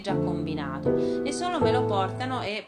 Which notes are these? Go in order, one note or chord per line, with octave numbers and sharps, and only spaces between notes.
F2 D3 A3
B2 B3 E4 G4 B4
A2 E3 B3 E4 A4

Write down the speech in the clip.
già combinato. E solo me lo portano e